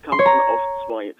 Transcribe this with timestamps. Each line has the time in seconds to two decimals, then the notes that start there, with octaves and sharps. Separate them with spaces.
0.12 C6
0.19 C#5
0.26 A#5